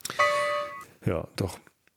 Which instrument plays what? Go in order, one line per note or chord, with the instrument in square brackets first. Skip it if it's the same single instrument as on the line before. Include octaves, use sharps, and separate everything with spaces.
[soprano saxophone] D5 [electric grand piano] C#6 D#6 B6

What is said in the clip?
Ja, doch.